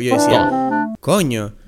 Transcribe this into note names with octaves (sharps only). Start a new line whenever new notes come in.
C4
E3 D4
D4
C3
C4
A3
D4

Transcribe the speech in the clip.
Y yo decía, coño.